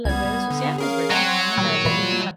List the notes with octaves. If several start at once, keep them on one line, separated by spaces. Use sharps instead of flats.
C#2 G3 B3 G#6
D3
C#4 G#4 A#4 F5
F#3 C4 F#5 A#5 C6 G#6
A#2 D#3 G3
A#2 E3 G3 F4 B5